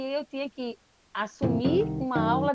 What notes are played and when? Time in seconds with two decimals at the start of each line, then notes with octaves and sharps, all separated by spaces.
1.42 F2 A2 C3 E3
1.64 C2 F2 C3 F#3
1.79 C2 D#3
2.15 F#2 D#3